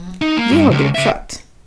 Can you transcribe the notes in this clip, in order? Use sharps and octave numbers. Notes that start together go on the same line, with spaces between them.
D#4
A#3
G2
C#2
C#3 E5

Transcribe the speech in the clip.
Vi har gruppchatt.